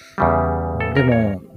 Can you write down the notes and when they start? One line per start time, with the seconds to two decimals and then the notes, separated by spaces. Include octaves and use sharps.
0.18 E2 C#3 G3
0.80 A4
0.97 A#4
1.12 C#5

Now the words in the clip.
でも、